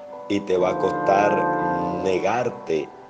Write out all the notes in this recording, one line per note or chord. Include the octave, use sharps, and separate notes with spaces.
D#2 D3 F3 C5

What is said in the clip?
y te va a costar negarte